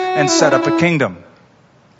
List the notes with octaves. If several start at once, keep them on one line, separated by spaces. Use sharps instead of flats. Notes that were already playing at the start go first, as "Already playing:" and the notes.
Already playing: F#4
E4
C#4
E4
E4